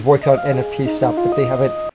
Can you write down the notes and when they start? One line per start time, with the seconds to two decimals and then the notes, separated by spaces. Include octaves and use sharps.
0.23 D#5
0.38 F5
0.54 G#4
0.86 D#4
1.01 D#4
1.17 F4
1.32 D#5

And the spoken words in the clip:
working on NFT stuff, but they haven't